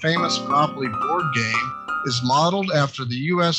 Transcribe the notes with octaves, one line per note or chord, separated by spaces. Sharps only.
A#2 G3 C4 C#6 D#6
C#6 D#6
E6
D#6
D6 E6
D#6 F6
D6 E6
D#6 F6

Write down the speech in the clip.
famous Monopoly board game is modeled after the U.S.